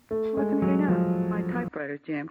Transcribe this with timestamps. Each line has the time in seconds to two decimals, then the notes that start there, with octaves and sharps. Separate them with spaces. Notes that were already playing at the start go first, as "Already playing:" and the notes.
0.11 A3
0.37 G#3
0.62 F#3
0.88 F3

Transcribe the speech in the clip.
What's the matter now? My typewriter's jammed.